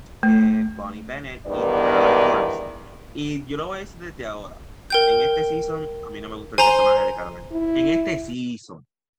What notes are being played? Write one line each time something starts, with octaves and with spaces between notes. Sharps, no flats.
A3
E2 G2 D#3 B3 D5
A#4 G5 G6
C5 G#5 A#5
E4